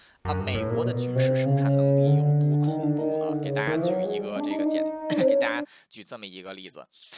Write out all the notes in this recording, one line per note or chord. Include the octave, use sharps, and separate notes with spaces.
F#2
G2
A2
A#2
B2
C3
C#3
D3
D#3
D3
D#3
D3
C#3
D#3
E3
F3
F#3
G#3
G3
G#3
C#4
D4
D#4
D4
D#4
D4
C4
C#4
D4